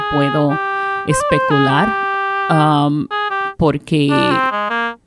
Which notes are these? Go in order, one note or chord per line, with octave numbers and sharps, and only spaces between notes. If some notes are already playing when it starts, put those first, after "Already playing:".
Already playing: G#4
G4
C5
D5
C5
G#4
G4
G#4
G4
D4
C4
G#3
A#3